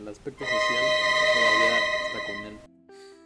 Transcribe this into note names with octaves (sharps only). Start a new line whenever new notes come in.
D#5 C6 B6